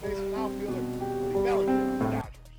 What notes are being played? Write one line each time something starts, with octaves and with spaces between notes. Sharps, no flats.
G3
C4
B2
G4
G3
C4
A2